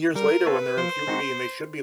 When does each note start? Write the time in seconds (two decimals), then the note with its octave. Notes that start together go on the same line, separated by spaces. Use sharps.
0.15 G3 A#4
0.46 C4 F4 A4 B4 C#5
0.77 F3 C5
1.07 G#3 C4 D#4 F#4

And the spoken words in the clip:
years later when they're in puberty and they should be